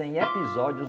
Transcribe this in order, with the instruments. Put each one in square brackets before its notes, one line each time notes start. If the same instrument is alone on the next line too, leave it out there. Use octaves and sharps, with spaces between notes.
[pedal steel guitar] F4 E5 C6 D6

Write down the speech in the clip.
em episódios